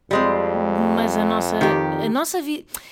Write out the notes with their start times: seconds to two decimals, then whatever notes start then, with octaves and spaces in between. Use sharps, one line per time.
0.11 F2 G3 G#3 C4
1.61 D#3 G4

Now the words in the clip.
mas a nossa, a, nossa vi,